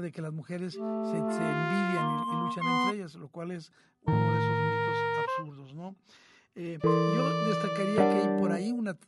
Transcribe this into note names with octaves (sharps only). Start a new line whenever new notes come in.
A3 G4
F4
A#3 C6
A#3
B3 C6
A2 D#3 A#4
C5
E3 A4 A#4 D5 C6
G3 D4 A#4 C#5 F#5